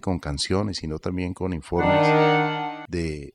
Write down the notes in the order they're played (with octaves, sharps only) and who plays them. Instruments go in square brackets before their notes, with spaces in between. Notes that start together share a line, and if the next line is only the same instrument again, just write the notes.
[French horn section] D#3 [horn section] D4 F#5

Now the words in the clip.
con canciones, sino también con informes de